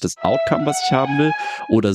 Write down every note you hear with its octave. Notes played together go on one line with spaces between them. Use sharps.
E5
F#5
G#5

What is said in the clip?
das Outcome, was ich haben will? Oder